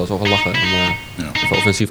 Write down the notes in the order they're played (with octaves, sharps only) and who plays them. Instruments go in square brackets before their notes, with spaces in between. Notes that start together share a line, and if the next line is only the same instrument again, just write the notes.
[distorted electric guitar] D#4
E4
D#4
D#4
D#4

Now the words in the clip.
eens wel gelachen om eh Ja. even offensief